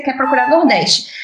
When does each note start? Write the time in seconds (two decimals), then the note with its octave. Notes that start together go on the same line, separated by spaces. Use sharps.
0.24 A5
0.66 G#5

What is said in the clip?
quer procurar Nordeste.